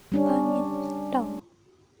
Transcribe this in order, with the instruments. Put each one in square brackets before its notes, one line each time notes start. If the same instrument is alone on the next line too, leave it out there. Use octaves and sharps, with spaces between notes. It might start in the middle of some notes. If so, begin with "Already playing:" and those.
[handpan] G3 C#4 D4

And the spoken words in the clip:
pangita